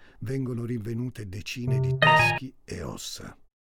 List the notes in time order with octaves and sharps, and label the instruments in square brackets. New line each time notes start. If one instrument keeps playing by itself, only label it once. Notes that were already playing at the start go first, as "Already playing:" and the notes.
[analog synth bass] C3
[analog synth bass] D#3 [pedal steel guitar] D#5 A#5
[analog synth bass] A#2 [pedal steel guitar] G#5